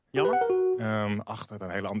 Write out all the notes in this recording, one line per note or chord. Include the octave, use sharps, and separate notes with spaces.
G4
B4
F#5
A#4
F#4